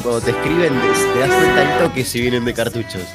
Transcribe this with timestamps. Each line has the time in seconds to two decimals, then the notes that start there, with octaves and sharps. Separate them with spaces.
0.22 E3 B3 D4 G4
0.73 G4
1.24 E3 G3 B3 F#4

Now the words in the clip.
Cuando te escriben, te das cuenta al toque si vienen de cartuchos.